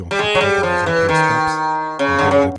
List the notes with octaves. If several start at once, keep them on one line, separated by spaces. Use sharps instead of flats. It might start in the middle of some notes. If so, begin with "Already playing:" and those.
G3
G#3
F#3
G3
F3
E3
D#3
C#3
D3
C#3